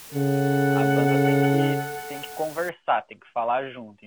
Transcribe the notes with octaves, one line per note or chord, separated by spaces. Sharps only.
C#3 A4 F#5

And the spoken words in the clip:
a banda tem que tem que conversar, tem que falar junto.